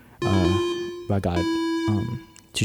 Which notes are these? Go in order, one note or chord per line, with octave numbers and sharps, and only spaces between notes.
F4
E4
F4
E4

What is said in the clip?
uh, by God um, to